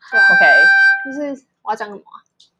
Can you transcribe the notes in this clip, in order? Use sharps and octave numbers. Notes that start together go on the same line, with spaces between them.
G5